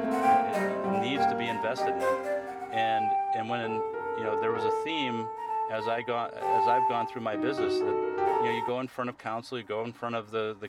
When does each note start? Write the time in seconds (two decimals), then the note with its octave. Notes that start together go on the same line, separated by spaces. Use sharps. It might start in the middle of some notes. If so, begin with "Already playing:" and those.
Already playing: A3 A#3 C4
0.12 F#5
0.22 A#3 G5
0.53 G3 D#5
0.84 G3 F#5
0.92 G5
0.99 F#5
1.15 A#3 G5
1.46 A#5
1.77 G4 D#5
2.00 C5
2.24 D5
2.47 F#5
2.59 F#5
2.70 G5
3.63 A4
3.93 A#4
4.24 A4
4.50 A#4
4.55 A4
5.37 A#5
5.48 A5
5.79 A#5
6.41 G4 A5
7.33 D#4
7.57 F#4
7.80 A4
8.03 A#4
8.18 G4
8.26 A4 A#5
8.48 A#5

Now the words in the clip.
you know, it, it needs to be invested in, and and when you know there was a theme as I gone as I've gone through my business that you know, you go in front of council, you go in front of the, the